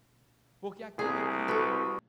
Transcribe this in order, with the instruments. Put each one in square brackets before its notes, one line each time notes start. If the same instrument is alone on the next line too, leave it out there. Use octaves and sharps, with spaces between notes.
[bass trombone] C2 [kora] G#4
[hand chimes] F#4 C#6 D#6 [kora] A4 B4